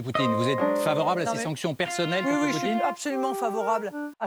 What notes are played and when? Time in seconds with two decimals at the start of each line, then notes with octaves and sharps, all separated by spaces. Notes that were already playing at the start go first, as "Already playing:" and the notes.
0.15 C5 D#5
0.58 F#3 G#3 D4
1.87 F4
3.08 G4
3.59 A#4
3.92 D4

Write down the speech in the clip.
Poutine. Vous êtes favorable à ces mais- sanctions personnelles Oui, contre oui, je Poutine suis absolument favorable à